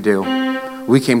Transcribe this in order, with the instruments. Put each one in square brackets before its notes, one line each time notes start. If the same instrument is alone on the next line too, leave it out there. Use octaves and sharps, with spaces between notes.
[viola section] C4